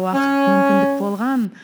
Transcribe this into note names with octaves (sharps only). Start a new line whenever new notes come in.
C#4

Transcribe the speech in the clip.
уақыт мүмкіндік болған.